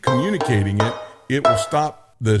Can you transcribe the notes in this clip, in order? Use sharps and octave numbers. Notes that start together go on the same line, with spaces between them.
C5
D#3
D#5
E5